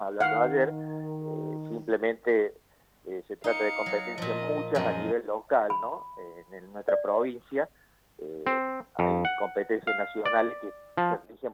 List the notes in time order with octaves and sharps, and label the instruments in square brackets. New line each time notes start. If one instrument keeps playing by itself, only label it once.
[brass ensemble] D#3 [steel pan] F5 F#5
[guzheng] D#4 [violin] F5 C#7
[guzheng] F#3
[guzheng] A#2 F3 [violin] D#5
[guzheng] F#2 F3 [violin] G#4 D#5
[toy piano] B5
D5
[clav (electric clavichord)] C4
F2
F#5
F5
D5
F3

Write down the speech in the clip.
hablando ayer, eh, simplemente eh, se trata de competencias muchas a nivel local, ¿no? en, nuestra provincia hay competencias nacionales que se rigen